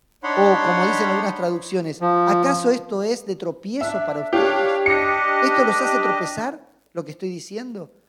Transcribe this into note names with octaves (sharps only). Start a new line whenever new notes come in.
D4 D#4 C#5 F#5 B5 C6
F3
D4 E5
D4 G4 C#5 F5
D4 G4 D#5 A#6 C#7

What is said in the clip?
O como dicen algunas traducciones, ¿acaso esto es de tropiezo para ustedes? ¿Esto los hace tropezar lo que estoy diciendo?